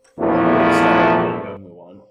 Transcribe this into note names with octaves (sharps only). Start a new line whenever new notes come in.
A#1 E2 E3 F3 A3 B3